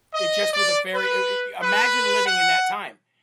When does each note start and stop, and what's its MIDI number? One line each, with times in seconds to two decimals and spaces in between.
0.14 0.50 75
0.53 0.79 74
0.95 1.50 71
1.63 2.25 71
2.26 2.72 78